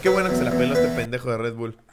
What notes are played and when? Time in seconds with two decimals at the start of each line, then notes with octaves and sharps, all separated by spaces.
0.06 F#3 B4
0.29 E2
0.52 E2
0.75 E2 B4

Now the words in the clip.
Qué bueno que se la peló este pendejo de Red Bull.